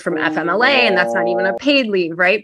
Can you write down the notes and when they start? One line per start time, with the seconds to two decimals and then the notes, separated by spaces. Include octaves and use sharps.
0.11 D#3
0.59 A#2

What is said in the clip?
from FMLA, and that's not even a paid leave, right?